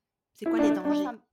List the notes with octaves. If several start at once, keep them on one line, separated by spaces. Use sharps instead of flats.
E4
D4
D4